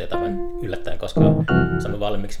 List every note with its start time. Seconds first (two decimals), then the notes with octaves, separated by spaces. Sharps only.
0.14 F4
1.17 G#2 B2 D#3 E3
1.48 C2 F2 E3 F#4 F6 F#6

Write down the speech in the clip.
jota mä mm. yllättäen koskaan saanut valmiiksi,